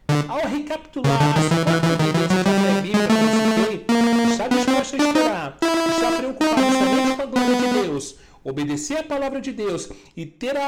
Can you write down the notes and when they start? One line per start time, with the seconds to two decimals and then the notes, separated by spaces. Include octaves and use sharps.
0.09 D3
1.04 C#3
1.20 D3
1.36 D#3
1.51 E3
1.67 E3
1.83 E3
1.99 D#3
2.14 E3
2.30 F#3
2.46 G3
2.94 G#3
3.10 A3
3.89 A#3
4.51 B3
4.68 C4
4.99 D4
5.15 D#4
5.62 E4
6.41 D#4
6.57 C4
7.36 B3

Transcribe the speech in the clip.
Ao recapitular as quatro evidências da fé bíblica, como citei, está disposto a esperar, está preocupado somente com a glória de Deus, obedecer a palavra de Deus e ter a